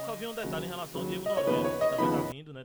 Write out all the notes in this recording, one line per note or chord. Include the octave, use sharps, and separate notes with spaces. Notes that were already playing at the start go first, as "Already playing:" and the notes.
Already playing: D#5
D#2 C#3 F#3
D#2 C#3 F#3
D#5
C#5
D#2 C#3 F3 B3 D#4 B4
C#5
D#5
D#2 C#3 F3 B3 D#4 B5